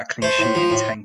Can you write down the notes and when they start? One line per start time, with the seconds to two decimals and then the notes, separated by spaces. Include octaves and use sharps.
0.22 A3 C5
0.39 A2
0.55 F3
0.70 A2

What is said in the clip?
a clean sheet in 10